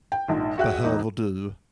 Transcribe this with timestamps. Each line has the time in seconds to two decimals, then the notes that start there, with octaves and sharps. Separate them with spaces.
0.12 G5
0.28 A#1 G#2
0.58 F#4 G#4 E5 F#5 G5 F#6
0.84 E1 D#4